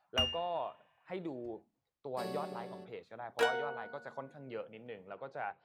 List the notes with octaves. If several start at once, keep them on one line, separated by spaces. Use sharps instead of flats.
F7
F#3 G3 A3 D4 C#5
A#3 A#4 F#5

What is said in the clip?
แล้วก็ให้ดูตัวยอดไลค์ของเพจก็ได้ เพราะว่ายอดไลค์ก็จะค่อนข้างเยอะนิดหนึ่งแล้วก็จะ